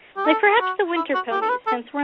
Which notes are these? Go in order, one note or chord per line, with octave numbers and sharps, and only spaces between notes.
G4
A4
F#4
E4
F#4
G4
A4
B4
A4